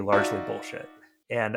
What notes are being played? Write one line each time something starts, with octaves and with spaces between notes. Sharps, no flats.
D#4 F4 F#4 D5 E5 A5